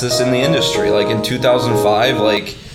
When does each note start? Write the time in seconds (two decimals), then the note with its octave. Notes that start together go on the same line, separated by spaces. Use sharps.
0.10 B2 A#3 C#4 E4 D#5
0.42 C#5
0.58 A#4
0.74 A#2 G#3 D#4 G#4
1.38 C#3 E3 B3 D#4
1.70 G#4
2.03 A#2 A#3 D#4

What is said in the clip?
this in the industry. Like in 2005, like